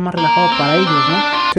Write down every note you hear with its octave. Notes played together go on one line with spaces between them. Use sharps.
A#3
C4
D4
D4
F4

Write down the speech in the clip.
más relajado para ellos, ¿no? Sí.